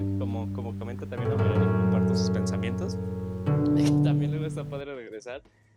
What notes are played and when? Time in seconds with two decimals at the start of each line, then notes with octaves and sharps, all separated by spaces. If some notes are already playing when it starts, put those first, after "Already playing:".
Already playing: G2
1.17 B2
1.25 A2
1.32 G2
1.38 F#2 A2
1.55 F#2 A2
3.46 B2 D3